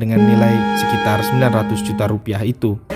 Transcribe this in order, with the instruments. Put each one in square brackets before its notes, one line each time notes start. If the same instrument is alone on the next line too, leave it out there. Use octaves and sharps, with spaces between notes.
[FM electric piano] G#3 [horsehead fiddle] A#4 G#5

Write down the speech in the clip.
dengan nilai sekitar 900 juta rupiah itu.